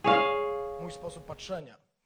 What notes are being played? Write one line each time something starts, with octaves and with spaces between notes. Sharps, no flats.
G#4 C#5 F5